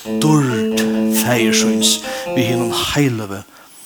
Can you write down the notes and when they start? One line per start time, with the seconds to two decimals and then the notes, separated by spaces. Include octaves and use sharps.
0.05 A2
0.28 D4
0.50 A3
0.71 A2
0.94 A2
1.16 D4
1.38 A3
1.60 A2
1.81 D#4
2.04 C4
2.26 F3
2.48 A#2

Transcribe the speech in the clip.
dord feiersyns, vi hinnom heilove